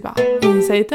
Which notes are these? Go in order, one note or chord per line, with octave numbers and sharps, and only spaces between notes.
B3
G4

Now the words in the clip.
pas. Et ça a été